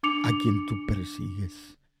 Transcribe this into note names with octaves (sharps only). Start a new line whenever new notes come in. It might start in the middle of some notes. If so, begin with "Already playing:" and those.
D4 D6 C#7 F7